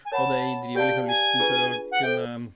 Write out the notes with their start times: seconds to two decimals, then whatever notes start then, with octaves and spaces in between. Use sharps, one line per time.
0.05 G#5
0.11 A#4 C#5 F#5 A5 B5
0.75 G4 A#4 D5 F5 G5 A5
1.07 G#5
1.39 D4 F4 G#4 B4
1.91 F#5
2.02 A4 C5 E5 G5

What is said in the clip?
Og det driver liksom lysten til å kunne